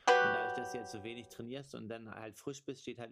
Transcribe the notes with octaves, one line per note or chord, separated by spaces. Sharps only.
F#3 F#4 G4 B4